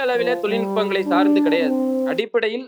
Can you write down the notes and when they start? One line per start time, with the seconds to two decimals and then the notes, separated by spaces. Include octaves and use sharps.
0.14 F3
0.49 G3
1.05 D4
1.57 C4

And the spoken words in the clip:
அளவில தொழில்நுட்பங்களை சார்ந்து கிடையாது. அடிப்படையில்